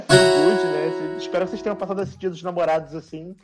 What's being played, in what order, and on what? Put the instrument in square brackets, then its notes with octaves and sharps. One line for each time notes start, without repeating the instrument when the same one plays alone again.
[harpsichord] E4 F#4 C#5 F#5 G5 A#5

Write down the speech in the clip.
Feel good, né? Esse- espero que vocês tenham passado esse dia dos namorados, assim.